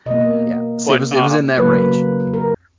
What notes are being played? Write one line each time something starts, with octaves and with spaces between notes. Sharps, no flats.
B2 A#3 D#5
C#3 F#3 A#3 B4
A#4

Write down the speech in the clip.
yeah. So But, it was it was uh, in that range.